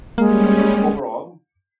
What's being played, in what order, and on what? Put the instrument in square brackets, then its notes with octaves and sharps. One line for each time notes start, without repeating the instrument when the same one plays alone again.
[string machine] G3 C#4 [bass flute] G#3 [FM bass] A#3